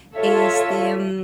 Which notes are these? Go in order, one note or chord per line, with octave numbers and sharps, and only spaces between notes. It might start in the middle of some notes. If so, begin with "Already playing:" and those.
F4 A4 C#5 E5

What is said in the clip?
este,